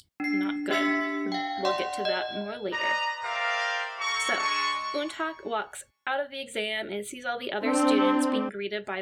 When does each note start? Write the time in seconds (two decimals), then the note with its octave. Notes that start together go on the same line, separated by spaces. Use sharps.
0.20 D4 C7
0.70 D4 G4 E5 E6 B6 C#7
1.32 F5 G5
1.65 D5 F#5 C6
2.05 D#5
2.72 B4 D5 D#5 A#5
3.23 G4 A#4 C5 D5 E5 F5
4.00 C4 A4 A#5 C#6
4.38 G#3 D4 C#6
7.63 C4 D4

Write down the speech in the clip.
Not good. Mhm. We'll get to that more later. So, Untak walks out of the exam and sees all the other students being greeted by